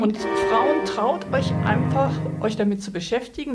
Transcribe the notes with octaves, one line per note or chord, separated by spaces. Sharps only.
E4 F#4 G4 A#4 D5
G3
F2 G#2 C3 D#3